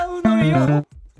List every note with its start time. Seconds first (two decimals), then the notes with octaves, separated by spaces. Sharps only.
0.25 A3
0.41 D#3
0.55 C3
0.68 D3